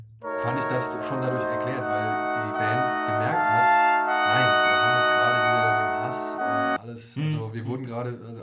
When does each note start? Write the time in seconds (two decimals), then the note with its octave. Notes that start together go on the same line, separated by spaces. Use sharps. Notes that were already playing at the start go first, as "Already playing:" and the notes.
0.23 A3 D#4 F#4 A#4 C#5
1.00 C5 D#5
1.77 D#5 F#5
2.54 D#5 F#5
3.31 A3 D#4 F#4 F5 A5
4.07 D#5 F#5
6.38 A#3 C#4 F#4 D#5 F#5